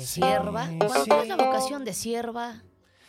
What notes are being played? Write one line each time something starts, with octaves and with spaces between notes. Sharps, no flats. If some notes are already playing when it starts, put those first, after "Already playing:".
C4
G#3
C#3 C#4
D3 D4
C4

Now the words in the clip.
Sí, sierva. Cuando sí. traes la vocación de sierva,